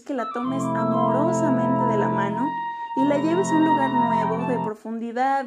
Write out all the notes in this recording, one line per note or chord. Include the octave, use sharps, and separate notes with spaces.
E6
D6
F2 C3 F3 A3 E4 C6
D6
E6
C6
A#5
A#5
F2 C3 E3 A3 A#5
G5
A5
A#5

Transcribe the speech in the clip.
que la tomes amorosamente de la mano y la lleves a un lugar nuevo de profundidad